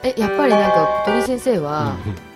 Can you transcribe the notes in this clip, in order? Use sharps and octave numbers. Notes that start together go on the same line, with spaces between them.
G3
D#5 G#5 C#6
C5
G4 C5